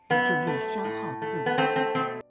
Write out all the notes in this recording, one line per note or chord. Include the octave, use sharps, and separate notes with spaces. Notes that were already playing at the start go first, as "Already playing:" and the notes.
F#2 B3
A3
A2
A3
B3
A3 C4
C4
B2 C4